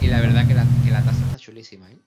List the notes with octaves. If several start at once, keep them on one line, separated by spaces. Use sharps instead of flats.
F1 A#2